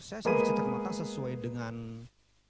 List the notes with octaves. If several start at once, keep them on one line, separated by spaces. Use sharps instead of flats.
G#3 A#3 B3 G#4 B5 D#7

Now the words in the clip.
Saya harus cetak nota sesuai dengan